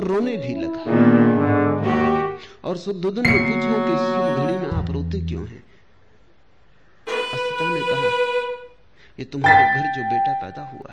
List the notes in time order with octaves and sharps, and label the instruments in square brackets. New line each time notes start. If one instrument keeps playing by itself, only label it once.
[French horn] C#4
E4
[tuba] A#2 [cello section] D#3 B3 D4 [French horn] G#4
[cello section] G#2 [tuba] D3
[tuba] D#2 [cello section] F#4 G4
[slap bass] D3 A#3 B3 [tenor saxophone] F#3 [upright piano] C7 C#7
[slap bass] E2
[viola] B4
B4
[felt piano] G5 A6 B6